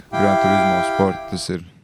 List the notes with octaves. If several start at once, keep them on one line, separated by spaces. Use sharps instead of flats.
E4 G4 F5 G5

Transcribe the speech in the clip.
Gran Turismo sports, tas ir